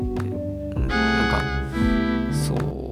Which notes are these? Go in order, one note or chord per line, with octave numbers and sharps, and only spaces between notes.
A3 C4 G#4 F#5
C#2
A3 B3 E4 G4
D3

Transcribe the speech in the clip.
うん、なんかそ